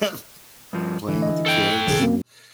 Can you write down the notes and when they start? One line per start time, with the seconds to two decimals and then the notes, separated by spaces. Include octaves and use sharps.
0.73 G2 F3
1.08 D3 E3
1.22 D#5
1.46 A4 G5
1.87 A#1 G2 C3 D#3 G#4
1.99 F#2 A#3 C4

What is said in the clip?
playing with the kids.